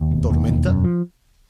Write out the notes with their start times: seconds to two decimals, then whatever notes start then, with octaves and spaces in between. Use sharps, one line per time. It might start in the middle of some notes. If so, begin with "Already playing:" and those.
Already playing: D#2
0.11 E1
0.30 D#2
0.49 E1
0.66 F#2
0.84 F3